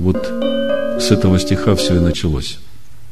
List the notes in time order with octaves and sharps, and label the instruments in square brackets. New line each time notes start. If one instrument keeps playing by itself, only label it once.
[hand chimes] A#3 C5
C#4 C#5
A#3 D5
F#4
D4
F#4
D4 C5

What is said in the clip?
Вот с этого стиха все и началось.